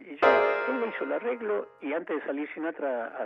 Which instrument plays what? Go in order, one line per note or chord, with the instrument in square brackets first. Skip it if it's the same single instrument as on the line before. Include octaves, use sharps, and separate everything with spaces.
[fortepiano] G#4 A#4 C5 D5 E5